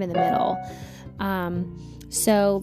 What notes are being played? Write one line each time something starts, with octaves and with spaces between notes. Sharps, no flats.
C#5 F5 F#5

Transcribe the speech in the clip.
in the middle. Um, so